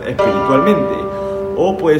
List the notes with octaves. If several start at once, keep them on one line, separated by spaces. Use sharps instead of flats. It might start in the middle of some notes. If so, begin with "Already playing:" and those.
G3 F5